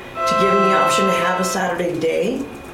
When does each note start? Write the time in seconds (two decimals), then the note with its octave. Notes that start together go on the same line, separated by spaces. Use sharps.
0.17 C5 E5